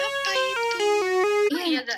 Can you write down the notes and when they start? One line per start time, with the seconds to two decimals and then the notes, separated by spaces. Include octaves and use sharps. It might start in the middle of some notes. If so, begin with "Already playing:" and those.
Already playing: C#5
0.35 C5
0.56 A#4
0.80 G#4
1.02 F#4
1.24 G#4